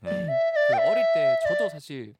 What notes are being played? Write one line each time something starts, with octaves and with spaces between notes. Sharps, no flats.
D5
E5
E5
D5
G5
E5
E5
D5